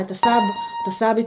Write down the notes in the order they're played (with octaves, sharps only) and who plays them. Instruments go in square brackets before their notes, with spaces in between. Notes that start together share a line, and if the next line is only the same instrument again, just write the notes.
[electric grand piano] A#5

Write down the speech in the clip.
את ה sub, את הסאבית